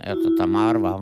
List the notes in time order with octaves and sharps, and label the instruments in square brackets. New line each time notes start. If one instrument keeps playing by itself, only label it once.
[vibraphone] F#4
E4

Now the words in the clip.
ja tota, mä arvaan